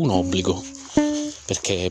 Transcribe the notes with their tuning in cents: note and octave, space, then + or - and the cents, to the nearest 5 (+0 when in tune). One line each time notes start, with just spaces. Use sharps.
C#4 -30
D4 +25